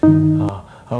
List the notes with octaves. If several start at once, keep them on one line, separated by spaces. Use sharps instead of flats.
G2 D#3 D#4